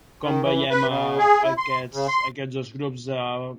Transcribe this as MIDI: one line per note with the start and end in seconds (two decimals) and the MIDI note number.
0.23 0.42 51
0.42 0.64 52
0.70 0.87 71
0.88 1.18 49
1.18 1.43 68
1.43 1.54 64
1.58 1.80 84
1.94 2.07 49
2.08 2.27 84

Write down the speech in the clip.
com veiem uh, aquests, aquests dos grups de,